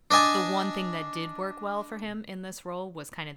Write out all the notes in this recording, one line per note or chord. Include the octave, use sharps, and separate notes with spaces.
D4 D5 D#5 G#5 A5